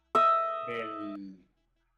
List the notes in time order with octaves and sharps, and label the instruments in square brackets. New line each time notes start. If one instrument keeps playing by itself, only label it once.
[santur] D#5 E5